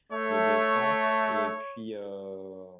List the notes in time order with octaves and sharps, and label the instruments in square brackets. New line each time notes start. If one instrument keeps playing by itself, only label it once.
[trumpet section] A3 [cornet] C#5